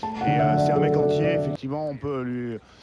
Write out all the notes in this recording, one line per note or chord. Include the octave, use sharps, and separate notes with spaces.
A3 A5
F#5
D3
E5
F#3
D5
F#3 A4
D3 D5
D3 D5